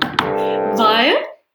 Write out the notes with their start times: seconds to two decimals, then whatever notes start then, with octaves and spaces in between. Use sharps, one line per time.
0.19 C2 G2 A4